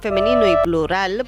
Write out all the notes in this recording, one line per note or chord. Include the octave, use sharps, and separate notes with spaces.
D5 E5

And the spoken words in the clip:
femenino y plural